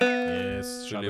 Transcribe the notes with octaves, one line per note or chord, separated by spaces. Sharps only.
B3